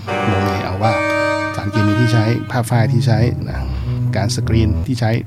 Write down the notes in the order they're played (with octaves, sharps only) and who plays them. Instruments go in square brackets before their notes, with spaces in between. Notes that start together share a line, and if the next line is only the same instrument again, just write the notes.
[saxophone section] G2 A#2 F#3 G3
D#4 D5
D#4
[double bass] C#3
F2
C2
B2
E2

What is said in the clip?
โมเมเอาว่าสารเคมีที่ใช้ผ้าฝ้ายที่ใช้นะการสกรีนที่ใช้